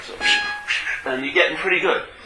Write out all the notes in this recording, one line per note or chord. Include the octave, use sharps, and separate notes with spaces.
G#5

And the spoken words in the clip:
So, and you're getting pretty good.